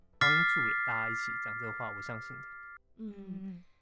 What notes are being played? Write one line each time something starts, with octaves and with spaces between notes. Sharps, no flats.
D6 F6 A6 B6 C7